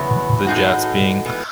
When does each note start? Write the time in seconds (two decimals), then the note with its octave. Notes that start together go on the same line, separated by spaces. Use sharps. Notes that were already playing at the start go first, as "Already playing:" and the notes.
Already playing: E2 C#3 F#3 B3 F#4
0.47 A2 G#3 D#4 F#4
1.25 E3 B3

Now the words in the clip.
the Jets being,